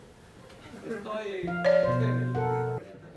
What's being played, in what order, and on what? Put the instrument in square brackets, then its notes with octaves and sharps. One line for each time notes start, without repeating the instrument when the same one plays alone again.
[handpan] F3 F5
[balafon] C#5 D5
[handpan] B2 C5
A4 A#4 F#5